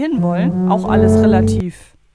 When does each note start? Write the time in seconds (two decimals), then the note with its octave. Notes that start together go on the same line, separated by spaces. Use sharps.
0.15 F3
0.53 F#3
0.87 F#1 A3
1.25 G1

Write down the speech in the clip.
hinwollen. Auch alles relativ